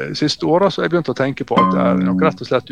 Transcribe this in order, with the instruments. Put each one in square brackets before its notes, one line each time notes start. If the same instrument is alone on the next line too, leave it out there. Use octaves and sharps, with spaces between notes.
[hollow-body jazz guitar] F#2 C6